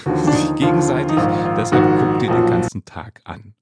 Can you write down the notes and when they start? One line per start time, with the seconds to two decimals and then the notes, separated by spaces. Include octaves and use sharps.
0.06 D#2 D3 F3 F#4
0.27 D4
0.34 D#4
0.62 D#2 D3 F3 F4
1.09 D#4
1.17 A#1 G#2 D#3 F4
1.45 F4
1.72 A#1 G#2 D#3 F#4
2.28 B1 A#2 F3